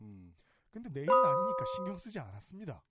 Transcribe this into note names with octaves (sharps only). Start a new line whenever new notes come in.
C5 B5 D#6